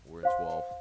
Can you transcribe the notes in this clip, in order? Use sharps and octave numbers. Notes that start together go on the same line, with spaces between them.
C5 F5 C6